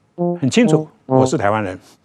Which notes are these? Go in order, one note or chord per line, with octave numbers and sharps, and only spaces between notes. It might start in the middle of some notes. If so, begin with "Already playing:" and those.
F3
D#3
C3